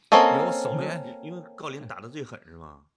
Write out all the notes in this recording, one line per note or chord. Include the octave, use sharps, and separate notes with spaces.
A#3 C4 C#4 A4 D#5